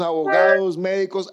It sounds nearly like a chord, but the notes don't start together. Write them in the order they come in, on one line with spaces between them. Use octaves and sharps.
G4 D#5 C#5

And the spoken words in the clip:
abogados, médicos,